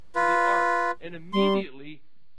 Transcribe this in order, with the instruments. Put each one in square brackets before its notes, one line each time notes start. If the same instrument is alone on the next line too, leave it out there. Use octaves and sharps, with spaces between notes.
[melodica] F4 B4
[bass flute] G3 [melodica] C6